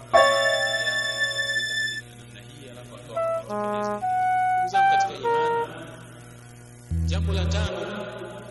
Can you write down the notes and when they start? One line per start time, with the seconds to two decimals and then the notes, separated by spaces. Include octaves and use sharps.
0.14 C#5 D#5 E5 G5 C#6 A6
3.16 E5
3.49 G#3
4.03 F#5
4.74 G5
5.25 A#4
6.91 E2